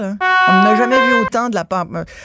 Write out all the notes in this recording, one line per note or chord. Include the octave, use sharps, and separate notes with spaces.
F#4
C5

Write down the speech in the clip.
Là. On n'a jamais vu autant de la part euh,